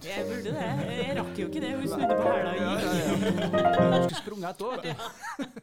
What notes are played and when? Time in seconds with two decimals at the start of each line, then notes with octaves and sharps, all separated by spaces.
0.17 G2 A#4 C#5
0.42 G3
0.65 G2
0.89 F3
1.14 F2
1.38 D#3 G3
1.61 G#2
1.85 G3
2.03 F5
2.09 G#2 C5 D#5
2.25 C#5 F5
2.33 G3
2.57 G2
2.81 D#3 G3
3.05 G2
3.29 F3
3.53 F2 D#5
3.65 F5
3.77 C3 F3 C5 D#5
3.94 C5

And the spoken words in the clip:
Jeg burde det. Jeg rakk jo ikke det. Hun snudde på hæla og Ja, gikk. ja, ja. Du skulle sprunget etter henne.